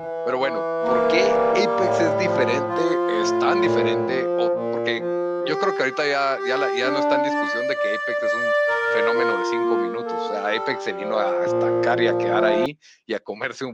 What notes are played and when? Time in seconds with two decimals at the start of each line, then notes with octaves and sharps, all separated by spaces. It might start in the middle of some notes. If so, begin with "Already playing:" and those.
Already playing: E3
0.37 E3
0.83 A#3
1.30 G3
1.76 A2
2.22 F3
2.68 F4
3.14 A2
3.60 A#2
4.06 F3
4.52 A#2
4.98 F3
5.44 G4
5.90 G4
6.37 G4
6.83 D4
7.30 D5
7.76 D5
8.21 D5
8.68 A#4
9.14 F4
9.60 A#3
10.06 A4
10.52 G3
10.98 F3
11.45 A#2
11.91 F3
12.37 A3